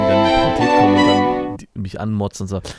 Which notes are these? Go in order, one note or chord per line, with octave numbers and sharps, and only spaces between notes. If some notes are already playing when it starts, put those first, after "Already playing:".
Already playing: C4 E4 A4
G5
B3 D4 F#4 A5
B5